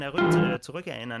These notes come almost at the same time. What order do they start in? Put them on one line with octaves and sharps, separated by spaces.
F4 G3 D3 E3